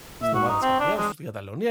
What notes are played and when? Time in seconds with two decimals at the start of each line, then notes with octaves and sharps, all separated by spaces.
0.22 E5
0.34 F#4
0.48 D#4
0.62 C4
0.79 D4
0.98 G#3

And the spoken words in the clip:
στην ομάδα της καρδιάς του, στην Καταλωνία.